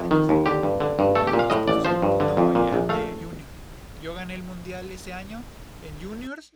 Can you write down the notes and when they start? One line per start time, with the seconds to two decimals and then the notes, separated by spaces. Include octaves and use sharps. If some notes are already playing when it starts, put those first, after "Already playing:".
Already playing: F2
0.11 D#3
0.29 D#2
0.46 D3 G4
0.63 G2
0.80 D3
0.99 G2
1.15 A3 A4
1.27 G4
1.33 A#2
1.39 F5
1.50 A2 D#5
1.68 A1 D5
1.85 F3 C5
2.02 G2
2.20 D3
2.37 F2
2.55 A#2
2.72 A#1
2.89 A3 F5